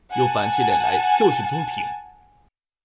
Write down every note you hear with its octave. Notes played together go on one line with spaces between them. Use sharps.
F#5 G#5 A5